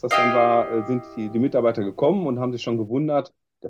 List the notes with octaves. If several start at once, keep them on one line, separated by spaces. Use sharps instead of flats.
E4 G4 D#5 F5